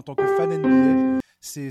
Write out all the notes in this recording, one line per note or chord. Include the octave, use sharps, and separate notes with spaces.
G4
C4